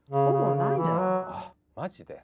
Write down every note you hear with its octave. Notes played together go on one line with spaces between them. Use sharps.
C#3
C#3
C#3
E3
F#3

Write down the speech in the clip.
ほぼないんじゃないですか、ね、あマジで？